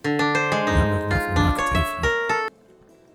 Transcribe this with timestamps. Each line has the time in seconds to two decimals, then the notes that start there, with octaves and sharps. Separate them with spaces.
0.04 D3
0.19 D4
0.35 C5
0.52 G#3
0.67 D#4
1.11 F4
1.36 D4
1.58 C#5
1.75 E5
2.03 A#4
2.29 A4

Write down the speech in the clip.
You don't look nothing like a tiefling.